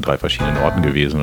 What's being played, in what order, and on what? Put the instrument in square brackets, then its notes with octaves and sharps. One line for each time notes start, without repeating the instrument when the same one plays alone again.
[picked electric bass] B1
[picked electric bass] G1 A2 [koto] C3 G#4 B4
[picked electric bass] E1 B1 [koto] A3
[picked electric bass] G#2 E3 C4